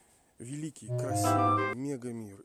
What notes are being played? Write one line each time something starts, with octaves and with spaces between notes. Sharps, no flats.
B2
G#2 F5
B3 E4 G4 E6
D6
G4 C5